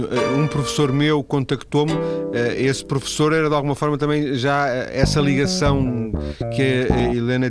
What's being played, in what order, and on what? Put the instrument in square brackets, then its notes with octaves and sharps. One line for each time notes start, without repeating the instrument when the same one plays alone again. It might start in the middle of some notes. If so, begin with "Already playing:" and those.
[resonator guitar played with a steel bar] C#3 A#3 A#4 [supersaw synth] D5 D6
[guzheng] E3 G3 D4
[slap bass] G1
F#3
F#3
G1
A2
D2
A#2
A#1